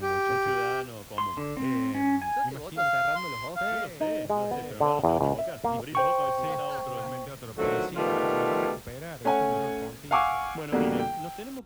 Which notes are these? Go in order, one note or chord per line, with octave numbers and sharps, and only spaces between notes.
G4
C6
D3
C4
C#4
G#5
F5
C6
F5
D#4
G#3
B3
D3
E2
C#2
E5
A#3
C5 G5 C#6
D3 D#3 F3 F#3 A3 F#4
B2 D#3 G3 A3 F4 F#4
A3 C#4 C#5 F#5 G#5
F5 F#5 G#5 C#6 D6 E6
F2 B2 D3 G3 A#3 F#4
G5